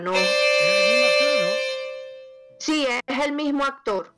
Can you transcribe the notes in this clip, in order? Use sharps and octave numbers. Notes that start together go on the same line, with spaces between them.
C5 D5